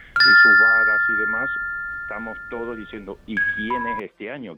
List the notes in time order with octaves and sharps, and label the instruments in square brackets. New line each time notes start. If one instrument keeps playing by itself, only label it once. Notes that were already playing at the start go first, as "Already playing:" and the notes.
[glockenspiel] F6 A6
[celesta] G#6
B5